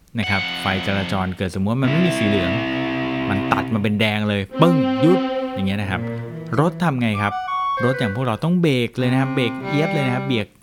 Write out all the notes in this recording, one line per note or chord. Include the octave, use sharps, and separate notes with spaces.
F2 F#5
C3 E4
C4
A#2
E3
D6
F#5
C#6
C5
B4
C3
G3